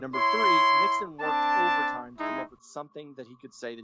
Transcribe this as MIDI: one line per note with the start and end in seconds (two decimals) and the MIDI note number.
0.15 1.04 64
0.15 1.04 73
0.15 1.04 84
1.20 2.01 60
1.20 2.01 62
1.20 2.01 81
2.18 2.41 56
2.18 2.41 63
2.18 2.41 64
2.18 2.41 76